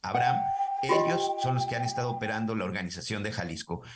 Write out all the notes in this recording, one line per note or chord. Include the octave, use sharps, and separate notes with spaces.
F#5 G5
F4 G4 D#5